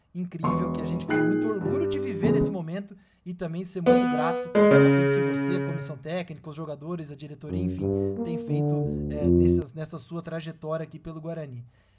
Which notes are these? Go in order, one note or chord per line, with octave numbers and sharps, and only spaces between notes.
E1 B3 C6 C#6
A#2 D#4 G#4 G5 F#6 C7
G2 G3
E1 E2 C#3 G#3
B3
G#3
C#3
F#2
G2
A#3
D3
D2
F2